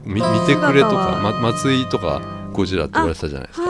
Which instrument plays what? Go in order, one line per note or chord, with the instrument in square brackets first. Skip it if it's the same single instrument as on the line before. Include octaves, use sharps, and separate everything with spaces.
[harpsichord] F3 E4 [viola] D#5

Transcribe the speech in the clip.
み見てくれとか、ま、松井とかゴジラって言われてたじゃないですか。